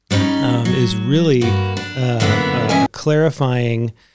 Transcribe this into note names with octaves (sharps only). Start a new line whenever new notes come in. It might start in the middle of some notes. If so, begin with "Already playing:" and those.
G3 B3 C#4 D#4
F#3
G2 A#3 F#4
D4
F#2 D3 A#3 B3 E4
E3 C#4 A#4 D#5 E5 G#5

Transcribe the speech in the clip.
um, is really um, a, a, clarifying